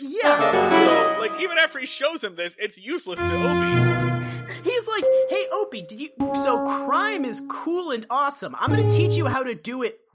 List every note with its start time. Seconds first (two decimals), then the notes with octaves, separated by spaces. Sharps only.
0.24 D4
0.39 C#3 A#3 A4 D#5 E5
0.52 F#2 C#3 G3 A#3 F#4
0.71 F#3 G3 E4
0.88 D#5
3.17 F2 F4
3.71 B2 D#3 A3
5.03 C5
6.20 C#4
8.67 A2 D4 G#4